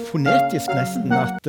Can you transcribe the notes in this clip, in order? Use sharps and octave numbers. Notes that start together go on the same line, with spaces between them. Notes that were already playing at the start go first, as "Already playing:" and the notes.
Already playing: A#3
C#3 F5
F#3 F5
A#3 F#5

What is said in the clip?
fonetisk nesten at